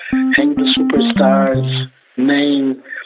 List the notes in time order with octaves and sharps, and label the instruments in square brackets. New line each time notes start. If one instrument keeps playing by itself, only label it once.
[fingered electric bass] C4
D4
C4
C4
A#3
G3
C3